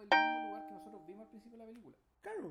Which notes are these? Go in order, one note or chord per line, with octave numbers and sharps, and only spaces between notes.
D#4 G5